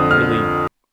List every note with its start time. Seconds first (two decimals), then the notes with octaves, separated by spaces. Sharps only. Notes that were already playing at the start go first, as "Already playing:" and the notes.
Already playing: F2 D3 D#6
0.11 F6